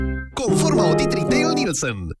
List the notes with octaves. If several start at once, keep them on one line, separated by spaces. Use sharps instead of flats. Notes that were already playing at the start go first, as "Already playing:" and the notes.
D#3 G3 D#4 F#4 G4
F4 A4 D#5
G#4
B3 G4 D5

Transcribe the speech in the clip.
Conform audit Retail Nielsen.